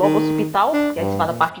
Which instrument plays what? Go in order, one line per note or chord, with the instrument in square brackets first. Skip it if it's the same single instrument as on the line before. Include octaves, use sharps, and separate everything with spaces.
[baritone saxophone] D#3
D4
G2
A#2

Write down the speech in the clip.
lobo occipital, que é a parte